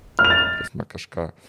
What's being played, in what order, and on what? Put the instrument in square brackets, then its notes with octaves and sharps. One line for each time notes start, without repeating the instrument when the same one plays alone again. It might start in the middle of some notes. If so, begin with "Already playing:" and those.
[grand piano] F6
F7
A6